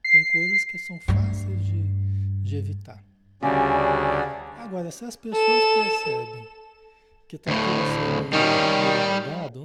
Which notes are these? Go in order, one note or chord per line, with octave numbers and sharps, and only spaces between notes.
C7
G2 A3
D2 C#3 G3 C#4 F#4 G#4 D5
A4 E7
D2 A2
D#3 G3 C#4